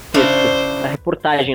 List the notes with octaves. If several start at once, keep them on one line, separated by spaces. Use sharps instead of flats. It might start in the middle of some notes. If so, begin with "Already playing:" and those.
C#3 D4 E4 C5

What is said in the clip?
texto, a reportagem,